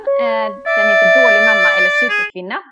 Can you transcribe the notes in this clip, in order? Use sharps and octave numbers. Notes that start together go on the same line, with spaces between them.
C#5
D5 E5
G#4